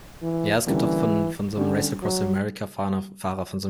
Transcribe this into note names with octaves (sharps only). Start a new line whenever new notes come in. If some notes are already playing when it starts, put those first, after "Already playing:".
E3
D3 E3 G3 A#3 C#4
D3 G3 C#4 G4
F#3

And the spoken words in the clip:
Ja, es gibt auch von, von so einem Race Across America Fahrer, Fahrer, von so